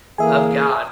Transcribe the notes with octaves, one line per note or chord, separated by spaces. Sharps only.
E3 A#3 G#4 A4 E5 G#5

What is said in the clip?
of God.